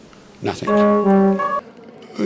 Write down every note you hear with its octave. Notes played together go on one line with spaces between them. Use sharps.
G#3 C#5
G3
C#5 D5